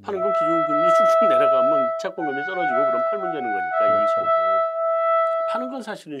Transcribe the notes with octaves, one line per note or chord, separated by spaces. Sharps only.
E5
E5
F#5
E5
F#5
E5
E5
E5